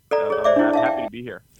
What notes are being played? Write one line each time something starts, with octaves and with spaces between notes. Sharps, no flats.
A4 D5 A#5
G#4 C#5
C5 D5 E5 D6
D4 E4
E5 F5 A5
G5